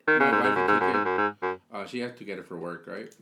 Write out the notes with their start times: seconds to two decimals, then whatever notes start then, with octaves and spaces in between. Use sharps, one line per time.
0.08 D#3
0.20 C#3
0.32 G#2
0.43 G#2
0.56 F#2
0.68 G#2
0.81 F#2
0.93 G#2
1.05 F#2
1.18 G#2
1.42 F#2